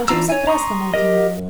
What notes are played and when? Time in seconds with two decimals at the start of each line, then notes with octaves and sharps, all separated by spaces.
0.08 E3 D4 F4 A#5 E6
0.30 C#5 G#5
0.47 A#5 C6 C#6 D#6
0.94 G4 A#4 D#5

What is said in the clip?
început să crească în ultimul,